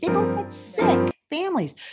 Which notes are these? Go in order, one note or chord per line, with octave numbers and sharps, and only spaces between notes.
G2 F3 C4 F4 A#4
G2 F3 C4 F4 A#4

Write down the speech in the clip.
They both had sick families.